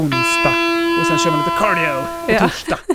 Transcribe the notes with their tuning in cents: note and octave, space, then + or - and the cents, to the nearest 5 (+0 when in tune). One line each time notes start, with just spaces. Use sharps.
E4 +40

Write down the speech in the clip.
onsdag. Och sen kör man lite cardio på Ja. torsdag.